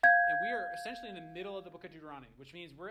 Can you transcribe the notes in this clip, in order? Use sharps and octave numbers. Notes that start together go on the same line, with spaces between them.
F5 G6 G#6